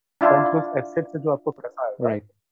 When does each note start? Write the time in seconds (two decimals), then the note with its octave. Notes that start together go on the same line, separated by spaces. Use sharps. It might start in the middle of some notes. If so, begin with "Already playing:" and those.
0.21 D4 E4 F4